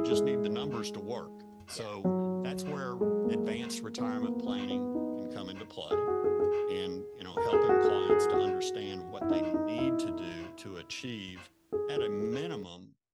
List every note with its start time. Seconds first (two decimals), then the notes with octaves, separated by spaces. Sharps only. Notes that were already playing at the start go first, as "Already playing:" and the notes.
Already playing: E4 G#4
0.11 G#3
2.04 F#3
3.01 G#3
3.25 A#3
3.98 B3
4.22 A#3
4.46 B3
4.70 B3
4.95 D#4
5.91 G#4
6.08 F#4
6.24 G#4
6.40 G#4
7.37 A#4
7.53 G#4
7.69 F#4
7.85 G#4
8.10 G#4
8.34 F#4
9.21 E4
9.30 D#4
9.54 D#4
9.78 E4
11.72 G#4
11.96 G#4
12.21 G#4